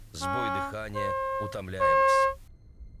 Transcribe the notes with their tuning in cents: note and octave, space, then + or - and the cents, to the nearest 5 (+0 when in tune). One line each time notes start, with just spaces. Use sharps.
C#4 -5
C5 +35
C5 +45